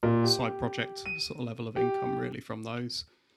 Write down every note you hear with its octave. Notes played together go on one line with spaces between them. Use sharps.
A#2
G4
D#7
G4